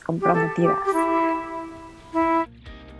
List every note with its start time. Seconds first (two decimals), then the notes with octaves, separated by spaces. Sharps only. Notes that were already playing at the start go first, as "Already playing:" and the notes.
0.20 G4
0.33 A4
0.63 G4
0.85 G4
0.93 E4
2.13 E4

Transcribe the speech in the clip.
comprometidas.